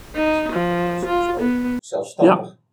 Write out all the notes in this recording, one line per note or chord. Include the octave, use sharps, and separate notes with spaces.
D#4
F3
F4
B3